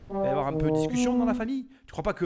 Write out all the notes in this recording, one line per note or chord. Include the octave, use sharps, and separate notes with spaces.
G3
D#3
B3